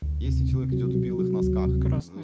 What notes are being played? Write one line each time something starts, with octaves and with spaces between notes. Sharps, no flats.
D2
C3
C3
F#3
F#3
F#3
D2
C3